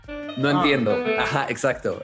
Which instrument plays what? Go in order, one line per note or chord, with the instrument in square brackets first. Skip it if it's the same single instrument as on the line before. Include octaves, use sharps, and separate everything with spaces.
[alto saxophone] D4
D#5
A4
B3
A3
F4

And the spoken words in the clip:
No Ah. entiendo. Ajá, exacto.